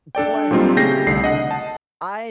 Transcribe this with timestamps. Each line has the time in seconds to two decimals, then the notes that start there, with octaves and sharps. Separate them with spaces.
0.15 D4 A4 D5 G5
0.51 A#2 F#3 G3 C4 D#4 F4
0.76 C#3 A3 G4 G6 A#6 C7
1.07 C2 D3 C7
1.24 D#5 F#5
1.51 A5